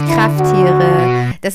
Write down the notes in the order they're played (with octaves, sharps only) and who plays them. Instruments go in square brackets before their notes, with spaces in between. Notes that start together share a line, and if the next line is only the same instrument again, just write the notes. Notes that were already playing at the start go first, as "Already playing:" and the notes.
Already playing: [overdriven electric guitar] D3
[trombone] E4
F#4
[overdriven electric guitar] B2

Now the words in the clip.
Krafttiere. Das